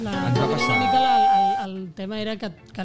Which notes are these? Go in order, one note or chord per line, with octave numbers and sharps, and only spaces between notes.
C#4
F#4 A4 D#5
C#6
G5